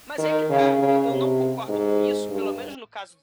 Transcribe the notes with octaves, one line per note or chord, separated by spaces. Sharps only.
D#3
C#3
C#3
C3
G#2
G2